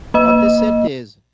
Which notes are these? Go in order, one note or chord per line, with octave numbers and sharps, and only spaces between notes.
A#3 D#5